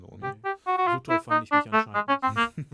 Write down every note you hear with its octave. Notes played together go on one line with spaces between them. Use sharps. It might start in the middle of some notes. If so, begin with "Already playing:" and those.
G4
G4
F#4
F#4
F4
E4
D#4
D4
A3
G#3
C#4
C4
A#3